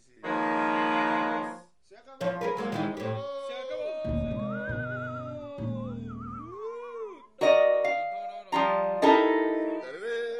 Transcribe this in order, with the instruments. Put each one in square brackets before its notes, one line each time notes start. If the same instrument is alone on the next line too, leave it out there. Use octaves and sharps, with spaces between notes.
[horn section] D#3 F3 G#3 A#3 B4 C#5
[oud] E2 F3 C#5
G#4 A#4 B4
F#3 G#3 A#3
D#3 E3 G#3
A2 G4
[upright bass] D#1 D2
C3 G#3
G1 B2
D#1 G#3
[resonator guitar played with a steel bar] F#4 A#4 D5 D#5
F5
F3 G3 F4 A#5
D#4 E4 G4 A4 A#4 D#5